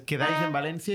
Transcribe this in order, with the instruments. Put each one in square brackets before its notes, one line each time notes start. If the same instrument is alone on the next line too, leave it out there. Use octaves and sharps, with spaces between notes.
[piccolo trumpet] D#4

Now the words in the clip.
quedáis en Valencia